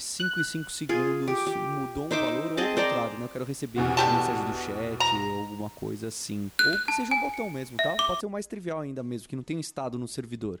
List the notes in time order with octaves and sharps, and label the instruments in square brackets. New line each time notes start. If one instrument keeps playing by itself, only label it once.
[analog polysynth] F#6
[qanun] F4 G#4
G4
G4
D#4 C5 E5 D6
C4 G#4 D#5 A5
C5 D5 A#5
[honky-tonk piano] E2 B2 F#4
[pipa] D3 G4 A5
A#5
[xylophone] F#6
F#6
A5
G#5
C#7
E5
D6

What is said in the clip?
5 e 5 segundos mudou um valor ou ao contrário, né? Eu quero receber uma mensagem do chat ou alguma coisa assim. Ou que seja um botão mesmo, tá? Pode ser o mais trivial ainda mesmo, que não tem um estado no servidor.